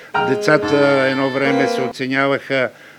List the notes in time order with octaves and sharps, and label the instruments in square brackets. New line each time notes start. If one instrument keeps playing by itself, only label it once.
[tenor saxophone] G#3 [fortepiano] G5 A#5 F6
[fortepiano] G#2 [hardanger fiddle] A4
[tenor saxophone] A#3 [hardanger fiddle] C4 B4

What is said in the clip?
Децата едно време се оценяваха